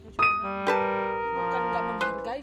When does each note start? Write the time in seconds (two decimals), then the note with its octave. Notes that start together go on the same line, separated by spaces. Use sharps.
0.19 D#6 D#7
0.44 G3
0.67 G4 A#4 B4 A5
1.35 F3
2.01 E3 B4 C5